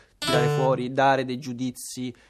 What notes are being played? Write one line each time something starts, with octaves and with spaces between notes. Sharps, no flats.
D4
E4
D3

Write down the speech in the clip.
tirare fuori, dare dei giudizi,